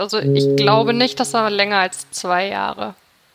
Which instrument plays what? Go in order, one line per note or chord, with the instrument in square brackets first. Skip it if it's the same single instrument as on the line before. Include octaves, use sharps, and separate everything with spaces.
[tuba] C#3